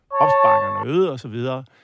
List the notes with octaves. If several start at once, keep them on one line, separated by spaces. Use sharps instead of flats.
C#5 A5